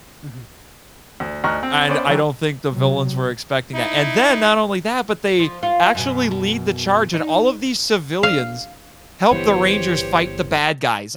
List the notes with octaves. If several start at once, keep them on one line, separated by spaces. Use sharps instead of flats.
D2
D2 D#4 A#5 C#6 F6 F#6
C4
B3 C#4 C5 D5
D#3 E3 F#3
C3 F#3
D#4 E4
F3
F4
F#2 B2
D#4
F5
G1 E3 B3 G4 C5 C#5